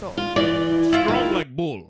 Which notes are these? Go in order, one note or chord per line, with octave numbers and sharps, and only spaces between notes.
F4
E3 D5
E4 F4
D#3